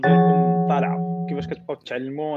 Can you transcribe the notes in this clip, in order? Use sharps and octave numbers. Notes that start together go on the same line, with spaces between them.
E3 F3 G#4 C#5 F#5 A6